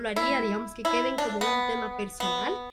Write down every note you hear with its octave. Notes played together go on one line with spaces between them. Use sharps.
E4
E4
D4
B3
B3